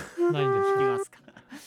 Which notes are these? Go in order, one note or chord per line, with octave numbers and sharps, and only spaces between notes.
F4
G4